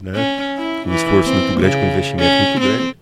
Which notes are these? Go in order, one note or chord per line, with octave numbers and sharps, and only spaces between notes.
C#4
E4
E3
C4
C#3
C#4
C4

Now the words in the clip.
né? Com um esforço muito grande, com um investimento muito grande,